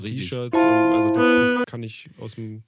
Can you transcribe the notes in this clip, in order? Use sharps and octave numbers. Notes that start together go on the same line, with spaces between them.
E4 F4 C5 A5
B3